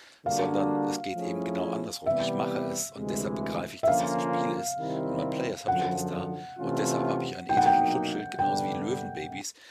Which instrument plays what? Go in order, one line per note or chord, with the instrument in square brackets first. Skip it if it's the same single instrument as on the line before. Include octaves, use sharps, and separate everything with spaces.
[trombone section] D3 G3 A#3 D4 F#4 [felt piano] F5
[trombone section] F3 A3 C#4 E4 G#4
[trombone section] C3 E3 G3 B3 [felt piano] E5
[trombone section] D2 C3 E3 G#3
[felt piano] E5
[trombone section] D3 F3 A#3 C#4 F4 [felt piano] F5
[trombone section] C3 D#3 G3 C4 E4
[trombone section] F#2 D3 F3 [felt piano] F#5
[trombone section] C3 E3 A3 C#4 F4
[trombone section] B2 F#3 A#3 D#4 [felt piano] G5
[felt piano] F#5
G5
[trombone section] G2 D3 G3 B3 D4 [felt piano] G5